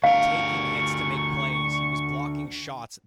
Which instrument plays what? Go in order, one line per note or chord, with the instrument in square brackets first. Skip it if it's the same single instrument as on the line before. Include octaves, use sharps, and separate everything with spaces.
[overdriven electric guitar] D2 A#4 [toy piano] F5 [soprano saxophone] C#6